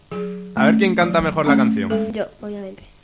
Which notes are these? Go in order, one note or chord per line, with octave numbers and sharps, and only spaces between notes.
F#3 G#4
A3 C#4
F#3
A3 C#4
G#3 A4